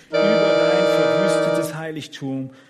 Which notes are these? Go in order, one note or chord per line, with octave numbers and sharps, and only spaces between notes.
E3 D#4 A#4 D5